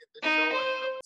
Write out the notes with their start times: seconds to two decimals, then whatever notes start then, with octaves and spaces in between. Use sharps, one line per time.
0.22 D#4
0.52 C5